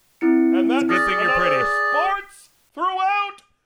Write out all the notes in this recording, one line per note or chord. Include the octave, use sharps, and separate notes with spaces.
C4 E4 C#7
G#4 D5 A5 F6 A6 A#6